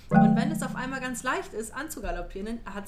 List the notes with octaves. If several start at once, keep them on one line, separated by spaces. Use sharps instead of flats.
D#3 F#3 G#3 A3 G5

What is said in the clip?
Und wenn es auf einmal ganz leicht ist, anzugaloppieren, dann hat